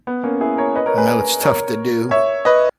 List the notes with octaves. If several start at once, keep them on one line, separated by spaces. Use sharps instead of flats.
B3
A#3 C#4
E4 G#4
A#4 C#5
B4 D#5
A#4 C#5
G#4 B4
A#4 C#5
C#5 E5
B4 D#5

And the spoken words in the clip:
I know it's tough to do.